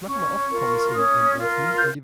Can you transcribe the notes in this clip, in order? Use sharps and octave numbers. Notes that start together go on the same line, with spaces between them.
C#4 C#6
F4 A#4
C#4 D#6
F4 A#4
G6